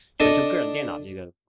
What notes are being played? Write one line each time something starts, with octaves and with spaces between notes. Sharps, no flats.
D4 A4 D#5